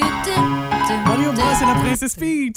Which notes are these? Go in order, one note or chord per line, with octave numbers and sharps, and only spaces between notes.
C#2 C#6
C#3 B5
C#2 G#5
B5
G#5
C#3 C#6
D#2 B5
G#5
B5
C#3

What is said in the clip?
Mario Bros et la princesse Peach.